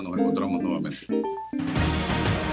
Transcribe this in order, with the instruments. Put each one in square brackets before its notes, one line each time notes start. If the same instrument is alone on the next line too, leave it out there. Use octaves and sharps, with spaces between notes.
[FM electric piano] G#3 C4 C#4 A4 A#4 F5
G3 D4 E4
A3 C#4 D#4 G4 A#4
G4 A5
A5
C4 D4